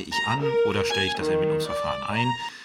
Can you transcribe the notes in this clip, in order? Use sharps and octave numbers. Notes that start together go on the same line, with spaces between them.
A#5
A#4
G#5
D#3
D5
A#5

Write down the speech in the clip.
ich an oder stelle ich das Ermittlungsverfahren ein?